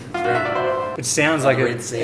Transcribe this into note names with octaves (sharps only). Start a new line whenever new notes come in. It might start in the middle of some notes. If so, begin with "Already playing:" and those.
F4
F#4
E5
D5
C5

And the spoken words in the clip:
It's red. It sounds Like like a it, sand.